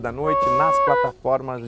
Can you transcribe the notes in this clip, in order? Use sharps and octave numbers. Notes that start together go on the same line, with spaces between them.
C#5
B4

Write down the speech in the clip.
da noite nas plataformas